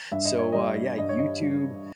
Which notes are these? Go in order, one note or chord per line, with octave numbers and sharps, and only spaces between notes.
G2 E5
D#5
C#5
G3 D#5
G2 D#5
C#5
D#5
G3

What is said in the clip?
So, uh, yeah, YouTube,